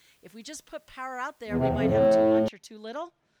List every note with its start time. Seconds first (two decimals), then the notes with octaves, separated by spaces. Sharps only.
1.48 E2
1.58 C3
1.67 E2
1.77 F2
1.86 A2